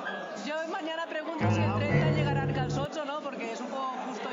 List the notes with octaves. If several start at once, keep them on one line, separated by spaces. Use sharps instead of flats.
G6 G#6
A1 G#2
G#1 C#2 D3 B6 C7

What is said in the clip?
Yo mañana pregunto si el 30 llegarán calzots o no, porque es un poco justo,